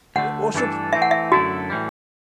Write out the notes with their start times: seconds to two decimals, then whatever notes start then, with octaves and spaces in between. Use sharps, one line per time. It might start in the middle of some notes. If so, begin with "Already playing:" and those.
0.16 D2 D3 A3 F#5
0.55 G2 E3 A3 D4 A4
0.93 E3 A3 C4 E5
1.02 F#5
1.11 E5
1.32 F#2 D3 A3 E4 F#4 A4
1.70 A2 E3 G3